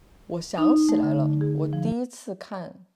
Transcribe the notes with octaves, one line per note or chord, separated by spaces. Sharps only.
D#4
A3
D3
G#4
F3